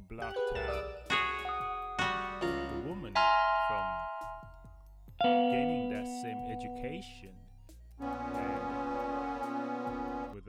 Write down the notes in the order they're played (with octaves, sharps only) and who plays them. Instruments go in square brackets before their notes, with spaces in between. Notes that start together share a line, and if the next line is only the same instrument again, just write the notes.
[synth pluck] G4 F#5 F#6
G#4 B4 F#6
C2 A#4 A6 E7
D5 D#6 E6 D7
[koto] F#4 G#4 C#5
[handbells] F#5 D#6
[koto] G3 F#4
[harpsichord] C#2 F4 A#5
[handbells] E5 G#5 A#5 C6 F6
[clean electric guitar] B3 F5
[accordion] A#2 B3 C#4